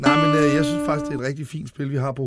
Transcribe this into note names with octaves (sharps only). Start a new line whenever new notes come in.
D4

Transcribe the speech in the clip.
Nej, men øh, jeg synes faktisk, det er et rigtig fint spil, vi har på